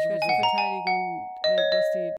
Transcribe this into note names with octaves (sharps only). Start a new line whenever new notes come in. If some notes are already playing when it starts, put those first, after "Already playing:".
Already playing: D#5
G#5
F#5
A#5
G#5
F#5
D#5
C#5
D#5